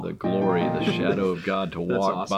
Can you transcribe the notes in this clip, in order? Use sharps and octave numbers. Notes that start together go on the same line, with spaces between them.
A#2 D#5 G5
F3 G5
F5 A#5
A#2 D#5 G5
F3
F2